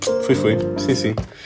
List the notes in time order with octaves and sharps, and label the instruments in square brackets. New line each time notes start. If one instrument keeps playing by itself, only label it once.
[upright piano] A#3 [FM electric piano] C5
[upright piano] G2
F3
G2